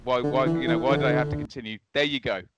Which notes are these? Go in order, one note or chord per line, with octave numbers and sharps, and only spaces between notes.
D3
E3
E3
D3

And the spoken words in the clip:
Why why you know why do they have to continue?" There you go.